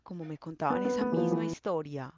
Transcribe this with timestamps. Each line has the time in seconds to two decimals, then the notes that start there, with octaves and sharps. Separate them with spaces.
0.70 B3
0.85 B3
1.01 B3
1.12 E3
1.16 F3
1.31 E3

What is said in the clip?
como me contaban esa misma historia